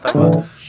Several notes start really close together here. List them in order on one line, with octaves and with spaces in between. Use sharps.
D3 A2 E3